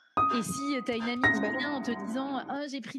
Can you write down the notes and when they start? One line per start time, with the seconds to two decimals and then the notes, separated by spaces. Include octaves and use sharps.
0.17 D#6
1.24 A#6